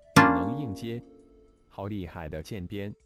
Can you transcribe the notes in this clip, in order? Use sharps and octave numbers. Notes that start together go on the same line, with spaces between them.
A#3 C#4 D4 F4